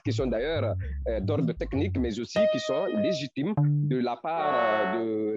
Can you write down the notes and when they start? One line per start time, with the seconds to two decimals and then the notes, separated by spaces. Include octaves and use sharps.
0.06 A2
0.20 G#1
0.39 D1
0.56 G#2
0.72 F#2
0.83 C#2
1.02 B1
1.23 G#2
1.38 E3
1.57 G#1
1.75 F#2
1.99 C#2
2.36 D#5
3.57 D3
4.38 F#3 A3 F#4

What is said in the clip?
qui sont d'ailleurs euh, d'ordre technique, mais aussi qui sont légitimes de la part de